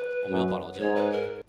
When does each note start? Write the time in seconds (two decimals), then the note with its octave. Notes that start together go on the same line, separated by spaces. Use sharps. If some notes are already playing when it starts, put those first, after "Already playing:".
Already playing: B4
0.29 F#2
0.74 B4
0.79 G#2 C#5
0.96 B4
1.12 A#4